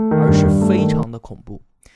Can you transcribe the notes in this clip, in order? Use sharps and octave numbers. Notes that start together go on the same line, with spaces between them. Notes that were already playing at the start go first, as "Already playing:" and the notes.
Already playing: A3
D#3
G2
G2
A3
D#3